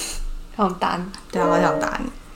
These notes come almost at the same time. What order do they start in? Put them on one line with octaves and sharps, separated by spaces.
A#4 C#5 D4 D#5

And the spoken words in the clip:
想打你，对啊，好想打你。